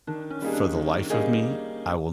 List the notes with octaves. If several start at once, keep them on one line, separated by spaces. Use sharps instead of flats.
D#3 D4
C#4
G3 A#3 D#4 G#4
D4
D#3
G3 A#3 D#4 G#4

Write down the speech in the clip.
For the life of me, I will